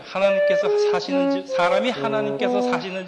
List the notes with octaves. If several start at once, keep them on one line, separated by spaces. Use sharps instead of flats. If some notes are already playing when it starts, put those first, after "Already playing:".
D5
G#4
C#4
C5
C#3
B3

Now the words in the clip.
하나님께서 사시는 집, 사람이 하나님께서 사시는